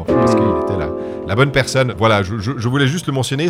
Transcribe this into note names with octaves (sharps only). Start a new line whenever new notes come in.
C4 E4 F#4 G#4 C5 D5